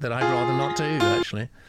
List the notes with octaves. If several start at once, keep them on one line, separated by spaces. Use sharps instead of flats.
F4 G#4
F4